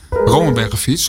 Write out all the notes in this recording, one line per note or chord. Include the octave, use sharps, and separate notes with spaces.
G#3 A#4 B4